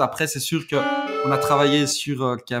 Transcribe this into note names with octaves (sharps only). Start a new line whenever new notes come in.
C#4 D4
G3 A4